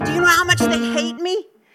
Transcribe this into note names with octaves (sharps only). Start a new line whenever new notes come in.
D2
F6
A#3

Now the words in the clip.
Do you know how much they hate me?